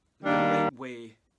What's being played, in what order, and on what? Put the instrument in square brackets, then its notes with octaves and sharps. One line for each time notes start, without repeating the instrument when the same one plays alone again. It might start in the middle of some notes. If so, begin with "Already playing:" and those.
[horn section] D#3 G3 A#3 D4